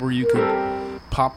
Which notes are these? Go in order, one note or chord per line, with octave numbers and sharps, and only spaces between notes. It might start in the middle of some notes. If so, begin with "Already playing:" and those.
A#4
G3 C4 G4 A4 A#4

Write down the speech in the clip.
where you could pop